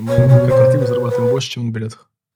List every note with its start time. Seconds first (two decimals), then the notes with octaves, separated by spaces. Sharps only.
0.08 C#5
0.18 B2
0.26 C3 C#5
0.34 B2
0.49 C5
0.79 B4
1.09 B4